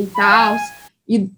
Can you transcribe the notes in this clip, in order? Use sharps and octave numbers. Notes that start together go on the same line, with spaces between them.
B5
A5
F5
G#5